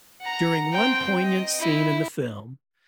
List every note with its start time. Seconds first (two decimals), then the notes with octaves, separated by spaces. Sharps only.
0.22 F#5 A#5
0.72 C4 G5
1.23 D#5
1.60 E4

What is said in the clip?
During one poignant scene in the film,